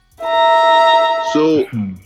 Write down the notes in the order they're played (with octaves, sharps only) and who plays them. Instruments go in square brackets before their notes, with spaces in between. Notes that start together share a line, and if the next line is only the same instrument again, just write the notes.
[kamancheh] E5 A#5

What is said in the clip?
So Hmm.